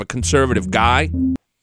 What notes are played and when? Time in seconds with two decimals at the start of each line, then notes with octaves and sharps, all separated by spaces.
0.20 E2
0.52 F#3
0.83 E2
1.14 C4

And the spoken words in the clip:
a conservative guy.